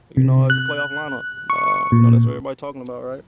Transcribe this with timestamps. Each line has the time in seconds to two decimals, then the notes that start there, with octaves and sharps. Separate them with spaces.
0.17 C3
0.50 F#6
1.50 C#6
1.92 A#2